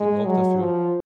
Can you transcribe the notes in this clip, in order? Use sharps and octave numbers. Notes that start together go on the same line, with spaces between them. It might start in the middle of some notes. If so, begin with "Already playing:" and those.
Already playing: G#3
F#3
F3